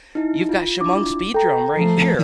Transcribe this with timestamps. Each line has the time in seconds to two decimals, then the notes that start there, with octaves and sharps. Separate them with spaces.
0.15 D#4 E4
0.49 F4
0.81 D4 E4 F4 D6
1.34 A4 G5 A#5
1.74 F3 A3 A#5 C7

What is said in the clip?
You've got Chemung Speedrome right here.